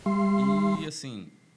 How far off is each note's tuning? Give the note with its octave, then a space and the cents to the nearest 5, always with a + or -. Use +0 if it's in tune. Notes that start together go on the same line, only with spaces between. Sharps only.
G3 +25 E5 +45 C6 +0